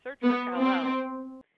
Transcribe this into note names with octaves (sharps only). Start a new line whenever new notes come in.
B3
C4